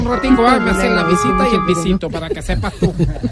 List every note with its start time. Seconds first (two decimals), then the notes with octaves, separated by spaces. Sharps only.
0.10 F#3 G#3 A3 A#4 E5
0.24 F#4 G#4
0.57 G2 G#3 A4 F5
0.98 G#4 D6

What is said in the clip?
un ratico, ah, me hacen la visita y el no. visito para que sepas tú.